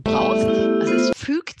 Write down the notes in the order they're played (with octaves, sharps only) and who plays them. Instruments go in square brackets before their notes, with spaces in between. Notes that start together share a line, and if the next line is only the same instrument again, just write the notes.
[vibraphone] G3 B3 E4 G4 D5 [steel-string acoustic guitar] A3
[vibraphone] B3 E4 G4
B3 F4 C5